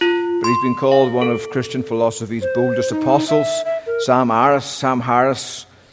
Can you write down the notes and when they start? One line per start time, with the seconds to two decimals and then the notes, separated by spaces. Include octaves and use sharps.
0.01 F4
0.44 C6
0.92 F5
1.22 A4
2.42 C5
2.92 D#4
3.28 E5
3.65 E5
3.86 A#4